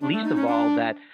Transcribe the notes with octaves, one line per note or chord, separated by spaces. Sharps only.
D4
A3
D#4
C#4
D4